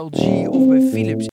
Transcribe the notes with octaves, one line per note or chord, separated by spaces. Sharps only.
D#1
C4
A2